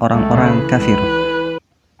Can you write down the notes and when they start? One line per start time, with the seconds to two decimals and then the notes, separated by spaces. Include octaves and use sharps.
0.13 C#2 A3
0.35 C#3
0.46 B4
0.57 E3
0.79 C#2 B4
1.02 E3
1.23 E3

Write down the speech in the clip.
orang-orang kafir.